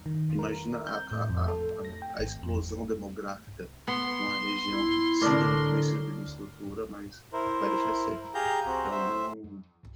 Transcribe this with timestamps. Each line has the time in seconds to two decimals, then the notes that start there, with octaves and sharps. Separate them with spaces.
0.06 D#3
0.39 A#4
0.87 G6
1.11 A2
1.30 F2
1.48 A4
1.85 A#6
2.02 G5
2.19 G#1
2.43 F2
3.88 B3 C6
4.72 E4
5.22 A2 D3 D4 A#4 D5 D6
7.33 E4 A#4 C5
8.34 G4 G#4 F5 A#5 G6
8.66 C4 F#4
8.91 C5 E5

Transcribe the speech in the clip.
Imagina a, a, a, a explosão demográfica numa região que sim é muito bem servida em estrutura, mas vai deixar de ser. Então,